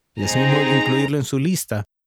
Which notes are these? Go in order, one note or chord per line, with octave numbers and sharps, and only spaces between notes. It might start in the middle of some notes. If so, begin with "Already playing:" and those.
C4 D#4 G#4 A#5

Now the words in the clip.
y asimismo incluirlo en su lista,